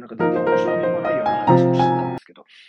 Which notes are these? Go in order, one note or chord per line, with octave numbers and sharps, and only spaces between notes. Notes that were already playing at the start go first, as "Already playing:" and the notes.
F3 A#3 D#4 A#4
C5
A#4
C5
D#5
C5
D#5
G#5
C3 F3 C4 A#5
G#5